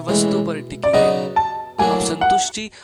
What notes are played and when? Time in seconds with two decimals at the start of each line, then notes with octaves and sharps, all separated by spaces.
0.08 A2 E3 G#3 C#4
0.84 D5
0.93 C#3 F#3 B3 D#4 F#4 D#5
1.36 A5
1.79 A2 F#3 A#3 D4 F#4 G#5
2.21 F#5